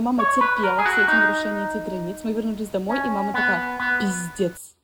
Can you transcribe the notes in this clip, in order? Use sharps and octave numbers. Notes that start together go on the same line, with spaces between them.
C#5
B4
A#4
G#4
F#4
D#4
C#4
B3
B3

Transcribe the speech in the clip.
мама терпела все эти нарушения этих границ. Мы вернулись домой, и мама такая, пиздец,